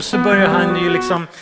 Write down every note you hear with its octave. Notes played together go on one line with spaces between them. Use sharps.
B3
G3
B3
F#4
F#4